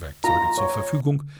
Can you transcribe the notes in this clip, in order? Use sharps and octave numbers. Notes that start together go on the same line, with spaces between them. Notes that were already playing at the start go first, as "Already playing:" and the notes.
F4 A#5
C#5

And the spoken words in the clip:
Werkzeuge zur Verfügung